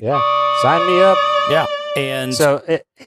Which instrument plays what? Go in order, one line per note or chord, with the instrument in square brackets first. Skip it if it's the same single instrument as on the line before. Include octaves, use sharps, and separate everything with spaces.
[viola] D5 [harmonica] C#6 D#6